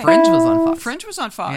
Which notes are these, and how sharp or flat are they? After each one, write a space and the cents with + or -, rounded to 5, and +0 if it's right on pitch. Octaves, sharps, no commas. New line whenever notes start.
E4 -5